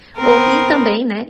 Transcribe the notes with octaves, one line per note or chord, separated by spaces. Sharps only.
B3 C4 A#4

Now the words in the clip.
Ou, e também, né?